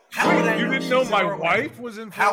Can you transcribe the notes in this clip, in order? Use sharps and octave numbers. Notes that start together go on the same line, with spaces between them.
F3 G#3 D4 D#4 G#4 A#4